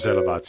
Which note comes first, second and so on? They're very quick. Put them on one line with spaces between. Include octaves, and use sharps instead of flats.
C#5 F#4 B4